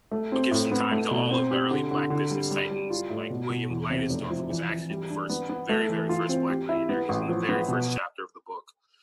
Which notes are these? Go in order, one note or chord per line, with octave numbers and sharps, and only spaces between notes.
A3
C4
A2
B3
A3
B2
C4
G4
D3
D3
D3
G3
G3
G3
F4
A2
B2
B2
E2
C3
F1
F3
E3
E3
G3
D4
B3
B3
A3
E3
F4
C4
G4
E4
B3
A1
F3
B3
B2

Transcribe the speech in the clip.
give some time to all of the early black business titans like William Leidesdorff, who was actually the first, very, very first black millionaire. He's in the very first chapter of the book.